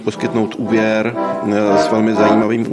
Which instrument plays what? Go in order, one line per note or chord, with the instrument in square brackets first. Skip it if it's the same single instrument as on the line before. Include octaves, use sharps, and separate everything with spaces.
[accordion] E2 C3 E3 G3
G2 E3 A3 C4 E4
B2 G3 C4 E4
G2 D#3 G3 A#3 D#4
A2 F3 G#3 C#4 E4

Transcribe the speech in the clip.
poskytnout úvěr eh, s velmi zajímavým